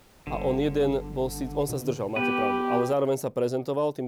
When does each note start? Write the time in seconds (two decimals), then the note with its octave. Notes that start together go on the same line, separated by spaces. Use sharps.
0.27 G1 D3
1.69 B2
2.16 B3 G4 B4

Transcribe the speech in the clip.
a on jeden bol si, on sa zdržal, máte pravdu, ale zároveň sa prezentoval, tým